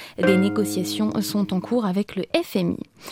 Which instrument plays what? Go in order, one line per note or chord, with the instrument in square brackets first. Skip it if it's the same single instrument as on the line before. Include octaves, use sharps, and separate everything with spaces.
[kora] G#2 F5 [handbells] C5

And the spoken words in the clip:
Des négociations sont en cours avec le FMI.